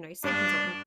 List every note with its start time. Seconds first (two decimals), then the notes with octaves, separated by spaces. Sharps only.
0.24 G2 D4